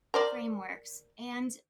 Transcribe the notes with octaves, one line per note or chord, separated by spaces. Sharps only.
A#4 C5 D5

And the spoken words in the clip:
frameworks and